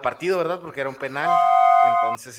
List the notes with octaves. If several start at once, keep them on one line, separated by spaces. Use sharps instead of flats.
F5 F#5 C6 D#6